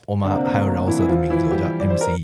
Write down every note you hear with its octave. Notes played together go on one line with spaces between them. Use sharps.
D3 D4
A#3
C3 C4
A#3
A3
A#3
E3 E4
E3 E4
F3 F4
E3 E4
G3 G4
D5
C5
A#4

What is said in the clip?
我们还有饶舌的名字，我叫 MC